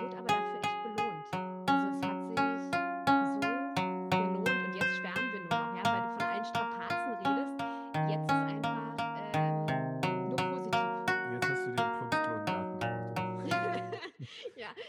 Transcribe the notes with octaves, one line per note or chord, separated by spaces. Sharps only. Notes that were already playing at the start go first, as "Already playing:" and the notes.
Already playing: F#3
G#4
G#4
G#4
F#3
C#4
F#3
C#4
F4
C#4
F4
F#3
F#3
C5
C5
C5
A#3
A#3
F4
A#3
F4
C#4
A#3
D#3
C#4
A#3
A#3
D#3
C3
F#3
F#3
A#3
F#4
F#4
A#3
D#4
F#3
A#2
F#3
F4